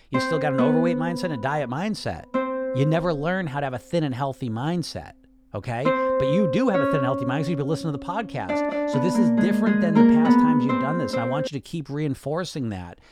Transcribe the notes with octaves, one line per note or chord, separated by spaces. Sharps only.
C4 C5
B3 B4
C4 C5
C4 C5
C#4 C#5
D4 D5
D4 D5
B3 B4
A#3 A#4
G#3 G#4
G#3 G#4
A#3 A#4
B3 B4
C4 C5
C4 C5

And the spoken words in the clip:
You still got an overweight mindset and a diet mindset. You never learn how to have a thin and healthy mindset. Okay. But you do have a thin healthy mind because you've been listening to the podcast. So this is different than the past times you've done this. And I want you to keep reinforcing that.